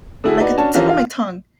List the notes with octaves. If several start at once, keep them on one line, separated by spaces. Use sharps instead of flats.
D3 A3 E4 F#4 G#4
D#4 F#4 B4 D5
C#4 D4 F#4 C#5 A5
E3 F3 C#4 F4 G4 A#4
F4 F5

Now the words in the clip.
like at the tip of my tongue.